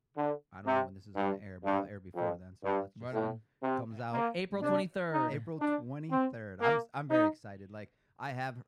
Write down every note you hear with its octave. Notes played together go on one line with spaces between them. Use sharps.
D3
C3
G2
G2
F2
G2
A2
C3
A#3
D4
D#4
D4
C4
A#3
D#4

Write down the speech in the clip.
I don't know when this is going to air, but it'll air before then. So let's just Right say on. Comes out April 23rd. April twenty third. I'm I'm very excited. Like I have.